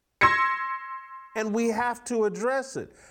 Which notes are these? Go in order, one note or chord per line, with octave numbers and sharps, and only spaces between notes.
C6 E6 G#6 A#6 C#7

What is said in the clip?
And we have to address it.